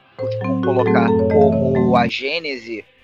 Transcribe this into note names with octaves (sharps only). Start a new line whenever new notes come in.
A2 C5
F#3 C4
A2 F#4
A4
F#3 A3 C4 G#4
F#2 A4
C#5
E3 A3 D#5
E5
C3 C#5
F#3 A3 C4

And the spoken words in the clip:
costumam colocar como a gênese